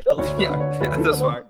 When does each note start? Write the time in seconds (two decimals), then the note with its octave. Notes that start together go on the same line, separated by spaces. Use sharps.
0.18 D2 C#5
0.39 B4
0.50 D3
0.60 C#5
0.80 D2 B4
0.96 A4
1.11 D3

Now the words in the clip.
dat is waar. Ja, dat is waar.